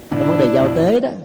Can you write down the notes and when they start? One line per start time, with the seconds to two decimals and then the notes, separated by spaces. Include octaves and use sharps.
0.11 G#2 B2 D3 D4 E4
0.60 F1 A#1 B2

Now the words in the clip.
trong vấn đề giao tế đó